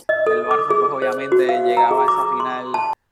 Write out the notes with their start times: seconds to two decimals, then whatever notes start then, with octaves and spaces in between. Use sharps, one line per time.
0.09 D#5
0.27 A4
0.51 D6
0.70 G#4
1.02 C5
1.32 F#4
1.49 F5
1.77 A#5
1.91 G#4
2.08 D6
2.40 C6
2.74 A5